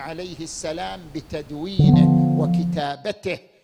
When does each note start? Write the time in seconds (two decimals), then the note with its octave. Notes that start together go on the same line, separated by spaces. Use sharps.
1.79 D3
1.84 F#3
1.89 B3
1.93 F3